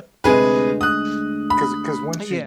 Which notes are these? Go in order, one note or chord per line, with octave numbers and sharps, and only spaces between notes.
D2 C3 G#3 G#4 B4
D#6 F#6
B5